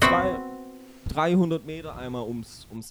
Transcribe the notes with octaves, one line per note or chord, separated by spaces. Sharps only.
B3 C4 F#4 E5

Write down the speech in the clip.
zwei, 300 Meter einmal ums, ums